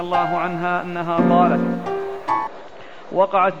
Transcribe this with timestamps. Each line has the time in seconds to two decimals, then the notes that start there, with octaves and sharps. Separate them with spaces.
0.13 F5 G5 G#5
1.18 F3 G3 A#3 B3 C#4
1.86 G4
2.28 G#5 A5 B5 C#6